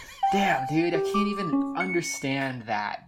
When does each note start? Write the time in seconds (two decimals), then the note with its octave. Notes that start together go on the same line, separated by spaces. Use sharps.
0.23 G5
0.95 G4
1.14 D6
1.53 C#4
1.80 C#7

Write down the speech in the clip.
damn, dude, I can't even understand that.